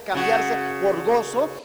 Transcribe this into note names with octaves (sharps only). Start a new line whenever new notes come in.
C#3 F#4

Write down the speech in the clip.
cambiarse por gozo